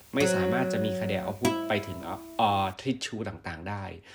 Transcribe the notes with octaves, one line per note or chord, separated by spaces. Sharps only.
F#3
E4